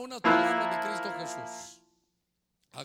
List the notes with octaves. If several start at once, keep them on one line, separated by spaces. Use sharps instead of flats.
F3 A#3 E4 F4 B5 F#6